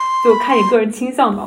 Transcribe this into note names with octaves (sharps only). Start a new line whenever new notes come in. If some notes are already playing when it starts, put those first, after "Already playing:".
Already playing: C6
B5
C6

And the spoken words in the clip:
就看你个人倾向吧。